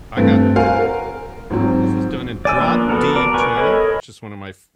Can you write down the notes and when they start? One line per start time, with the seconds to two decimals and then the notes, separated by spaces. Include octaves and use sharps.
0.17 G2 E3 A3 C4
0.56 F#4 A#4 C5 F5 G#5
0.79 A#4
1.50 G#2 F3 F#3 C4
2.45 D5 G#5 E6
2.59 F3 A#3 B3 D4
2.89 B3 F#4 A4 A#4
3.15 A#4 D5
3.34 B3 A#4 B4 G#5 C#6
3.57 A4 A#4 C#5 D#5 B5